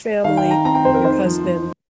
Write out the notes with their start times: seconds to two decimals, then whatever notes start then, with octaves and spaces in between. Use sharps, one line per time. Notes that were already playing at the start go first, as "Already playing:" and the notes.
0.24 D#3 F5
0.37 G5
0.45 D#3
0.51 A#5
0.64 C4 A#5
0.75 G5
0.84 F2 C5
0.94 A#4
1.04 D#4 C5
1.25 F3
1.44 F3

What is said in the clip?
family. Your husband